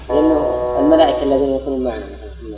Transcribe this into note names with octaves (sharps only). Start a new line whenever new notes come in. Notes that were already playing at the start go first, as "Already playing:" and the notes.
B2